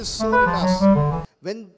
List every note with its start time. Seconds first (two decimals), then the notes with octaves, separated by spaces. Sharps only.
0.20 A3
0.33 B4
0.46 F3
0.62 F#3
0.79 G3
0.95 D3
1.11 E3